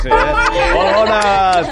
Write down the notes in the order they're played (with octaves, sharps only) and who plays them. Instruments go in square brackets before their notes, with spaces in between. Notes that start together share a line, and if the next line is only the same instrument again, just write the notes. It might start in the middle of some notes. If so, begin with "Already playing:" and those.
[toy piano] E4 A4 D5 [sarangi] A5
[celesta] C5 D#7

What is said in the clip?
sí, eh? Molt bones!